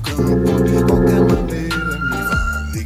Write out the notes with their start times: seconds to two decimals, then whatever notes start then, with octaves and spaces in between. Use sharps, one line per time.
0.18 B2 F#3 C4 F4 G#4 A4
1.71 F6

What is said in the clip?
campo. Qualquer maneira me vale